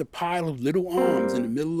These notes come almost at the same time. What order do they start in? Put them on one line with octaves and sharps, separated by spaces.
C4 A#3 G3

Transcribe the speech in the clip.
a pile of little arms in the middle